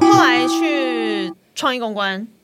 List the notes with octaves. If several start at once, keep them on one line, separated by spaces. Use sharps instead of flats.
E4 F#4 G5 G#5 D6 D#6